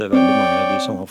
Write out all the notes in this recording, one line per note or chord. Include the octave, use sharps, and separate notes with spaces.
C4 C#5 D5 G5